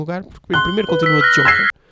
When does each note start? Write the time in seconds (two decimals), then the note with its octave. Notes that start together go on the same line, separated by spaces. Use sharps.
0.54 C6 F#6 G7
0.89 B4
1.03 E6 B6
1.21 F6 F#6 A#6
1.45 E6 G#6 C7